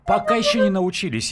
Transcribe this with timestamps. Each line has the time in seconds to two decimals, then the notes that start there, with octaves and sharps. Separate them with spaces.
0.08 F5
0.27 D#5
0.45 D5
0.58 C5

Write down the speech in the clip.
Пока еще не научились.